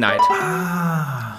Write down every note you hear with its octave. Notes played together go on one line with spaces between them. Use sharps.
D5
B5
G4
F#4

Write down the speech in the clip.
Night. Ah.